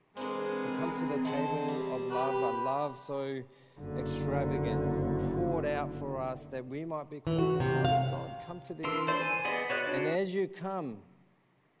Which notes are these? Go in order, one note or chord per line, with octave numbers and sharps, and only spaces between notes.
E3 G#3 B3 C4 D4 G#4 A#4 C5
D#3 C5 A5
G3
G4 B4 B5
F#1 D3
E3
F#4
C3
F5
E3 D4 A#4 C6 E6
C5 D5 C6
G#5
B3 G#4 D5 D#5
F#4 C#5 D5 F#6
D4 F#4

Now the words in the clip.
to come to the table of love, a love so extravagant, poured out for us that we might be called a child of God. Come to this table. And as you come,